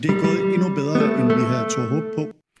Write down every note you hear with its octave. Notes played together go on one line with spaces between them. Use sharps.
G3
G3
B3
A3
A3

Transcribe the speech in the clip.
Det er gået endnu bedre, end vi havde tog håb på.